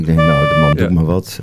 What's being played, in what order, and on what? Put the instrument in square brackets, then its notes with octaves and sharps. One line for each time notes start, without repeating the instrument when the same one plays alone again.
[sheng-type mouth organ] D5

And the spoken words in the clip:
Ik denk, nou, de man doet maar wat.